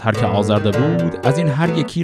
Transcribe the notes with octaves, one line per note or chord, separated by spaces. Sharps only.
A2 B3
D#3
F2 A#2 D3
F#2
G3 B4
F#3 A3 B3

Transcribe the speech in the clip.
هر که آزرده بود از این هر یکی